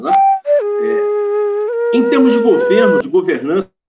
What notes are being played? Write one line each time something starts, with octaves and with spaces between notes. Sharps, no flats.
G5
D5
G#4
B4
A#4
B4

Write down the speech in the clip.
Né? É, em termos de governo, de governança,